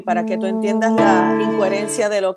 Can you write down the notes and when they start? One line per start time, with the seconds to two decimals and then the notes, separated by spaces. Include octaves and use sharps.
0.05 A3
0.98 D3 E4